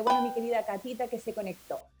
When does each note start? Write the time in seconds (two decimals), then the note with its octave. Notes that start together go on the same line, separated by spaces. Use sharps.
0.07 B4 G5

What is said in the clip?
bueno, mi querida Catita que se conectó.